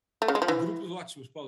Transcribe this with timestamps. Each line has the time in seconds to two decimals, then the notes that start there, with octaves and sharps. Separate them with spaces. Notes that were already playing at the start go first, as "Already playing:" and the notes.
0.22 A3
0.28 C#3
0.35 G#3
0.42 F3
0.48 E3